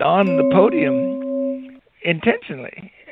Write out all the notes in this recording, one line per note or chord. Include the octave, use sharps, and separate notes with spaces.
C4 C#5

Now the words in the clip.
on the podium intentionally